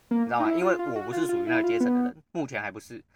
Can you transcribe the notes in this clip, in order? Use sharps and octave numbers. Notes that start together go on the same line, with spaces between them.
A#3
D#4
E4
F4
F4
F#4
F4
F4
E4
F4
B3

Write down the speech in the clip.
你知道吗？因为我不是属于那个阶层的人，目前还不是。